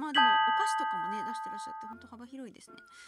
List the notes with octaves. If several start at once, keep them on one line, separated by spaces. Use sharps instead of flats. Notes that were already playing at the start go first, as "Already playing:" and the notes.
A5 D#6 G6 G#6 B6 F#7